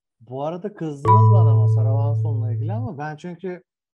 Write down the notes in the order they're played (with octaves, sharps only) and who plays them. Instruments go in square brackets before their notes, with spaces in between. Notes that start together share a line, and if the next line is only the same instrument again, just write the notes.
[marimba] A2 B5